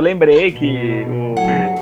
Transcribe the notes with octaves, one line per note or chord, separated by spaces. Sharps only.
B2
F#3 F#5